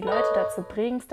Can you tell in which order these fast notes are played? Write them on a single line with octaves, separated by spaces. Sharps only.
A4 B4 D#5 C#5